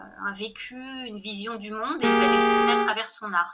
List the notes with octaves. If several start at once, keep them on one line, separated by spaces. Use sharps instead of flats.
A#3 G4 G#4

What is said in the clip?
un vécu, une vision du monde et il va l'exprimer à travers son art.